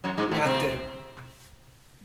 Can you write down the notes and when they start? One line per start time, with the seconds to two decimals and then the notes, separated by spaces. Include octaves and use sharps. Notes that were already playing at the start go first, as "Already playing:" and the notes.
0.04 F#2 F#3
0.17 G#2 G#3
0.31 A2 A3
0.45 C3 C4